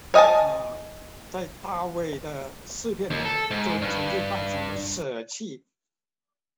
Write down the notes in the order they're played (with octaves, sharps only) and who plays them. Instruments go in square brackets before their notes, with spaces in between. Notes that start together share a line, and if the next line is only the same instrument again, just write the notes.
[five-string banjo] C#5 D#5 F5 G#5 A5
[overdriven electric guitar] D#2
A4
G#2
G2